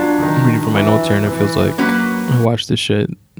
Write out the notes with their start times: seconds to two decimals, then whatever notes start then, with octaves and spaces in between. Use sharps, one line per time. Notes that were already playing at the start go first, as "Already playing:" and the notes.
Already playing: F#3 B3 D4 F4
0.19 D#3
0.72 E3
1.25 E3
1.78 F#3 A#3 C#4 F#4 B4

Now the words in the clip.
I'm reading from my notes here, and it feels like I watched this shit